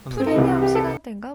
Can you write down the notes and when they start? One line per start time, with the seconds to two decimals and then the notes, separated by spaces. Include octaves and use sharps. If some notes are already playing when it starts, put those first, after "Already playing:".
0.20 C4
0.27 D#4
0.35 C2 C3 E3 E4
0.48 F#4
0.61 G4
0.75 A4